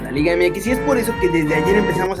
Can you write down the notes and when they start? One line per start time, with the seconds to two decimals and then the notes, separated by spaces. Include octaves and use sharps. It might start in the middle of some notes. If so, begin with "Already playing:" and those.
Already playing: E2 C3 E3
0.22 A4
0.63 F#2 C#3 E3 A4
1.04 A#4
1.45 F2 D3 A#4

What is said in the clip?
la Liga MX y es por eso que desde ayer empezamos